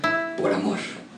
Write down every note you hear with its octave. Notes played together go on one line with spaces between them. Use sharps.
E4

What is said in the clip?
por amor.